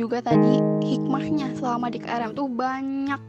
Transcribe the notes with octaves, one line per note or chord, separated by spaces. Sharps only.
D#3 G#3